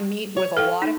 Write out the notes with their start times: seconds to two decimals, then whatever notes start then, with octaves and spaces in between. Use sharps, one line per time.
0.37 C#5
0.57 A4 F5 G5
0.82 D#4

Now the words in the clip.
meet with a lot of